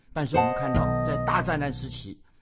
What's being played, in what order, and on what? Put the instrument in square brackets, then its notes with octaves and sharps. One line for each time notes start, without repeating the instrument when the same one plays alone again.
[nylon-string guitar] C5 F#5 A5 [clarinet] D#5
[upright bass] B1 D#3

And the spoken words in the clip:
但是我们看到，在大灾难时期，